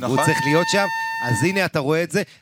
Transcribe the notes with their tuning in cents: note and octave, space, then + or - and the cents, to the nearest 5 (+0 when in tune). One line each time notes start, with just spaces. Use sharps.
A5 +45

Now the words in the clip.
נכון. הוא צריך להיות שם, אז הנה אתה רואה את זה.